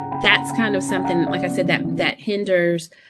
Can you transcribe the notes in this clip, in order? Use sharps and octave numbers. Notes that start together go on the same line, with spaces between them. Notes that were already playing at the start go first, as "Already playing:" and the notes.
Already playing: C#3 C#4 F#5 G5 A#5
C#3 G5 B5
C#3 F#5 A#5
C#3 G5 B5
C#4
C#3 A#5
G5
F#3 F#5 A#5
C#3 D5 F#5
B3
E3
E3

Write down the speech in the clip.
that's kind of something, like I said, that that hinders